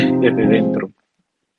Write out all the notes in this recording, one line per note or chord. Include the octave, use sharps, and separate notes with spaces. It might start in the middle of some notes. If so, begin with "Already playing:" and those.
Already playing: C3 F3 C4 D#4
F3 G#3 C4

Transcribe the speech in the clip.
desde dentro.